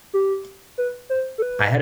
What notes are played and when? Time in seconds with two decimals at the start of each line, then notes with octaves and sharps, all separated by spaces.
0.13 G4
0.78 B4
1.10 C5
1.38 A4
1.42 B4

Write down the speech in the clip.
I had